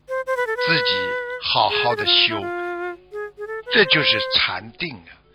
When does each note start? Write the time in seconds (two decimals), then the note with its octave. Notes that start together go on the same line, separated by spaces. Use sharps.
0.09 C5
0.27 C5
0.37 B4
0.47 A4
0.57 B4
1.70 G#4
1.89 A4
1.96 G#4
2.05 F4
2.29 E4
2.41 F4
3.12 G#4
3.38 G#4
3.47 A4
3.66 B4
3.84 C5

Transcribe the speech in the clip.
自己好好的修，这就是禅定啊，